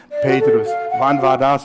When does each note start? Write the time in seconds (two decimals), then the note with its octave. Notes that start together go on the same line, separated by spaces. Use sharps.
0.13 D5
0.26 F#4
0.38 A4
0.67 F5
0.91 F#5
1.04 F5
1.21 F#4